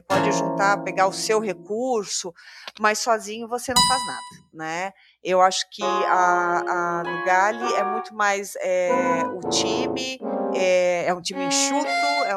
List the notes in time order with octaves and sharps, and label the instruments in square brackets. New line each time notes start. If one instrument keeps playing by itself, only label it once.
[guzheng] E3 F3 A#3 C#4 F4
[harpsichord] B5
[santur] G#3 F4 C#5 D#5
G#5 B5 C#6
F#4 G4 A#4
[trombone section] G#2 A#3 C4 B4
A1 E2 A#2 C#3 B3 A4
G3 G#3 A#3 C4 C#4 G4
[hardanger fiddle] C#4
F5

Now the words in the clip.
pode juntar, pegar o seu recurso, mas sozinho você não faz nada, né? Eu acho que a, a Nugali é muito mais é, o time, é, é, um time enxuto, é